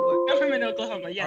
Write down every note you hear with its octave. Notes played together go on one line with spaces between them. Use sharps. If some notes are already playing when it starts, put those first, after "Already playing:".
Already playing: C5 C6
F4
C#5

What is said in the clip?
What? Norman, Oklahoma. Yes.